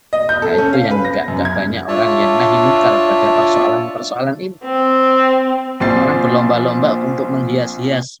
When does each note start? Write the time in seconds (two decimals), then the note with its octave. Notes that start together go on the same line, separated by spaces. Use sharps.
0.13 D#5
0.29 G6
0.42 A4
0.58 C#4
0.73 F5
0.91 B4
1.05 A#6
1.28 F#2
1.45 G#6
1.88 D4 F4 C#5 E5 A5
4.64 C4
5.80 A#1 C4 C6 A6 C7